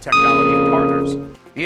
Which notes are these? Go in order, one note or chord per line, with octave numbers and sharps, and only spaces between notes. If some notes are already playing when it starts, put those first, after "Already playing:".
F2 C#3 A#3 D#6